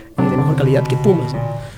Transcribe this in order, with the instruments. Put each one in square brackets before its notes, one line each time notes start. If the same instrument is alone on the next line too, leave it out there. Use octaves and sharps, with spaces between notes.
[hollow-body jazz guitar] C3 [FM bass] F#3 [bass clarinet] D4
[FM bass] D3
[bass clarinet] B2
A#2